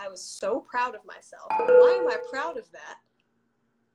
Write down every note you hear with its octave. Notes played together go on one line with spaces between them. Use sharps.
A5
A#4
B4